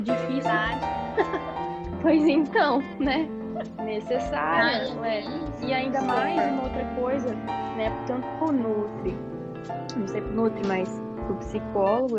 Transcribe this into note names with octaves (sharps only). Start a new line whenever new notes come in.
E3 C5 E5
E3 F5 A5
A5
E2 G5 A#5
E3 A5 C6
F3 G5 A#5
G2
A#3
G2
A3
F2
F2 F5 A5
E5
F2 D5 F5
D3 E5 G5
D3
E2
D3
G3 G5
A5
E5 G5
A#3 F5 A5
A#3
A2
A3 G5 A#5
A#2 G5 A#5
A#2 G5 A#5
A3
C3
E3
C3 F5 A5
C3 G4 A#4
A3
A3
A#2
A3
D5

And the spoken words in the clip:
difícil. pois então, né? necessária. Ai, e ainda super. mais uma outra coisa, né? Tanto pro Nutri, não sei pro Nutri, mas pro psicólogo,